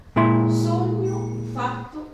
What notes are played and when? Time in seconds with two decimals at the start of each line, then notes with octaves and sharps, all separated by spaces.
0.16 A#2 G#3 E4 C6